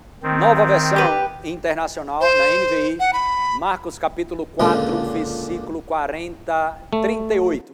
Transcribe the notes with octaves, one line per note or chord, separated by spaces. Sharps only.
D#3 C4
G4 B4
C5
F#5
B5
C#2 A#2 D3 C#4
A3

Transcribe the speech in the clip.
nova versão internacional, na NVI, Marcos capítulo 4, versículo 40, 38.